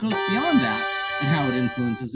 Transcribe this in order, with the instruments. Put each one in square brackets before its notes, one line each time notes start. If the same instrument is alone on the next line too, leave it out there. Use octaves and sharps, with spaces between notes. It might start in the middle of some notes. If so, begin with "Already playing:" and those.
[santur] G4 A#5 [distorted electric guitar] D5 [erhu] G5 [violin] D6 B6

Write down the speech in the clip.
goes beyond that and how it influences